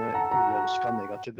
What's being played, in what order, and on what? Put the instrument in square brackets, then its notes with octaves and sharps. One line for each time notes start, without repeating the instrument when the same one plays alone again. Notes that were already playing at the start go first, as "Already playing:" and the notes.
Already playing: [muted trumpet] A4
[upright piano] F#5 A#5
[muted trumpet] F#4 [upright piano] F#5 A#5